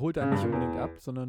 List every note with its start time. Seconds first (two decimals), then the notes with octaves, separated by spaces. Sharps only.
0.21 C#3
0.32 G2
0.42 A#2
0.52 E2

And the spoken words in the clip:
holt einen nicht unbedingt ab, sondern